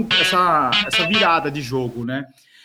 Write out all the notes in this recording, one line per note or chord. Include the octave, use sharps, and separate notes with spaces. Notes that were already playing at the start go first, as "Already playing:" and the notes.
F#3
G#3
A3
A3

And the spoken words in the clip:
essa, essa virada de jogo, né?